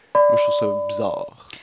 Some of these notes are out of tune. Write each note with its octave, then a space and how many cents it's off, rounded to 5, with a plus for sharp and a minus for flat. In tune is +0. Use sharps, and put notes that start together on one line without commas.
D5 +0 B5 +25